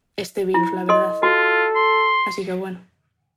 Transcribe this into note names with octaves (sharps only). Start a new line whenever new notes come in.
E4
A4 D#5 C6
F4 F#4 A4
C6